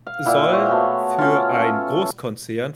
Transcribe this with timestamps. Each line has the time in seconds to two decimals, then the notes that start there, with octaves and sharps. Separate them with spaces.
0.07 F5
0.25 A#2 E4 F#5
0.52 C5 C#5 F5
0.68 A3 B3 F#4 G#4
1.18 C#4 F4
1.61 A4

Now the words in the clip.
soll für ein Großkonzern,